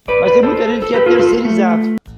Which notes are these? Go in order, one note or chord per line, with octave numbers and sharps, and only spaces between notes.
B4 D5
B4 D5
A4 C5
A4
G4 B4
F4 A4
B4
F4 A4
A3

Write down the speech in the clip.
Mas tem muita gente que é terceirizado.